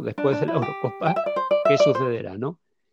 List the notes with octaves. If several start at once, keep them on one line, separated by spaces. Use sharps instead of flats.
D4
D4
E4
G4
G5
E5
D5
C5
D5
E5
D5
C5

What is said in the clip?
Después de la Eurocopa, ¿qué sucederá, no?